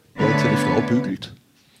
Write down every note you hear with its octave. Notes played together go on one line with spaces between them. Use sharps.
D3 A3 B3 B4 C#5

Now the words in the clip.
während seine Frau bügelt,